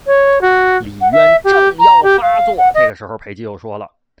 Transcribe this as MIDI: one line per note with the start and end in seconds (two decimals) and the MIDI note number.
0.06 0.41 73
0.41 0.77 66
1.01 1.08 78
1.12 1.36 76
1.44 1.68 67
1.80 2.00 82
2.03 2.16 67
2.22 2.52 77
2.58 2.69 78
2.74 2.85 75